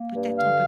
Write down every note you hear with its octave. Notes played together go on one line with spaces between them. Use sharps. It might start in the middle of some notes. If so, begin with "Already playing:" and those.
Already playing: A#3
G2
D3 F5